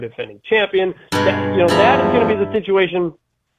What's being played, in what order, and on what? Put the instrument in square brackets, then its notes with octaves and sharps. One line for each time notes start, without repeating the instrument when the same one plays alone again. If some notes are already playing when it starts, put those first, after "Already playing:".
[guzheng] G2 B2 G#3
[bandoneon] E2 F3 [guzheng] G3 E4 A#5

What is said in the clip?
defending champion. That you know that is going to be the situation